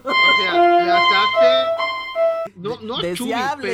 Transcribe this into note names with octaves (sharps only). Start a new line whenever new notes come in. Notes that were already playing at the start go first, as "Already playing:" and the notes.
C6
F4
C6
E5
C6
E5